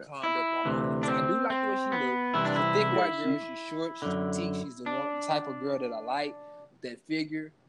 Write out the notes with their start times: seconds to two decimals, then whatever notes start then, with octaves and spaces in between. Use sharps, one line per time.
0.23 E4
0.65 D2 C3 E3
1.03 D4
1.08 C4
1.50 C4
1.92 B3
2.34 C2 C3 E3 E4
2.45 D4
2.56 E4
4.02 F#2 D3
4.86 D4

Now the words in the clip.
climbed up on my list. I do like the way she looked. She's a thick Yeah, white girl. she- she's short. She's petite. She's the one type of girl that I like. That figure,